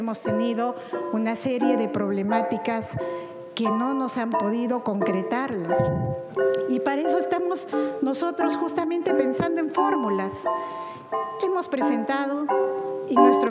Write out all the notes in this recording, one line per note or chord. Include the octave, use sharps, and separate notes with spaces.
F4 C5 E5
F4 B4 D5
D4 F4 C5 F5
E4 A4 C5 F5 A5
F4 C5 E5
A4 E5 G5 C6
E4 A4 E5 B5
F4 A4 E5
F4 C5 E5 G5
G4 C5 E5
G4 C5 F5
D4 A4 C5
D4 F4 A4 E5
D4 G4 C5 E5
D4 G4 D5 A5 C6
F4 B4 E5 A5 C6
A4 E5 G5 C6
D4 A4 C5 E5 B5
G4 C5 G5 B5
D4 G4 D5 F5 C6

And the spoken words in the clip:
hemos tenido una serie de problemáticas que no nos han podido concretarlo. Y para eso estamos nosotros justamente pensando en fórmulas. Hemos presentado, y nuestro